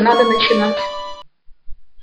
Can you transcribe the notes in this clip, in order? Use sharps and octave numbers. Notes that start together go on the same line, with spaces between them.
C#6
D5
B5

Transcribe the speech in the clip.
надо начинать.